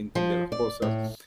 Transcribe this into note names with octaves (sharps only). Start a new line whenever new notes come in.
F3
D5
A2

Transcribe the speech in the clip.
entender las cosas